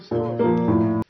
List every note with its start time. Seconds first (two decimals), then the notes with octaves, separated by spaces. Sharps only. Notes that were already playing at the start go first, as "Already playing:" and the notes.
0.11 A#2
0.39 F3 A#3
0.68 A2